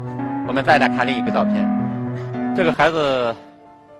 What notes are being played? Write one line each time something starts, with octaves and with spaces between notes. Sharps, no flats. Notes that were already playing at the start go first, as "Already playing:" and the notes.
Already playing: B2
C#4
B2
B3
B3
G#3
B3
B2
B2
B3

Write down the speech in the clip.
我们再来看另一个照片，这个孩子